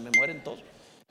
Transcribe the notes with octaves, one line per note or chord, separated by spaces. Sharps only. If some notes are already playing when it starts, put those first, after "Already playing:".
C7